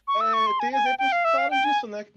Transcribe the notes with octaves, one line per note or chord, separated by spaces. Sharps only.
C#6
E6
C#6
C6
G#5
G#5
G5
G5
F5
E5
F5
G5
G#5